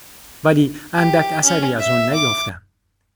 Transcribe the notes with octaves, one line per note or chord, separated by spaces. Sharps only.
G4
C#4
E5
D6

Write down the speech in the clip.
ولی اندک اثری از آن نیافتم.